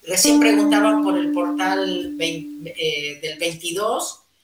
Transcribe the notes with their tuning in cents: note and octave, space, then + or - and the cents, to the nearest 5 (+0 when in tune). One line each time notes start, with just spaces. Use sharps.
D4 +0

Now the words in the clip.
Recién preguntaban por el portal eh, del 22,